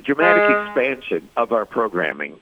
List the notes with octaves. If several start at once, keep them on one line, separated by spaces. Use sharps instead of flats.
G#3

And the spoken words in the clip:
dramatic expansion of our programming.